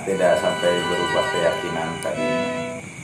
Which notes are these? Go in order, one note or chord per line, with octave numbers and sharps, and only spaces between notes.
G4 B5 F#6
B3 E5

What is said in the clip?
tidak sampai berubah keyakinan tadinya.